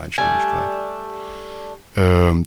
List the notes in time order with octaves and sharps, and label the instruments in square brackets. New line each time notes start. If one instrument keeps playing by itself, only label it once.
[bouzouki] G3 A3 D4 [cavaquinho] G#5